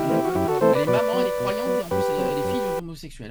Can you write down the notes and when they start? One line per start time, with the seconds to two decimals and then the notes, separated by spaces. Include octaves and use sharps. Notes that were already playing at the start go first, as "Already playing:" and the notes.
Already playing: E4 G4
0.09 E3 A3 C4
0.24 F#4
0.35 F#2 E4 G4
0.48 F#4 A4
0.61 E3 A3 C4 A4 C5
0.75 B4 D5
0.87 B2 B4 D5
1.13 F#3 B3
1.40 B2
1.66 F#3 B3
1.91 F#2 G4 B4
2.18 F#3 C4
2.44 F#2